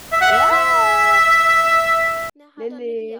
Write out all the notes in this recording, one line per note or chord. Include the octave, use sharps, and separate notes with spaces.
E5
F#5
E5
E5